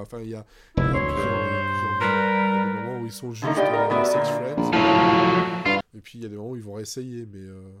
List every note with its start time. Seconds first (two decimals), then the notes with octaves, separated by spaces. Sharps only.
0.77 F1 D2 E4
0.94 D2 C#5 C6
1.17 G2 C5
2.01 G3 A#4 B4
3.42 D3 F3 G3 A3 A#3 D#4
3.56 A2 F4 G4 D5 D#5 G5
3.73 B3 A#4
3.90 A3 B3 F#4 D5 E5
4.14 A#2 D3
4.57 A#1
4.73 A2 F3 F#3
5.66 G2 F4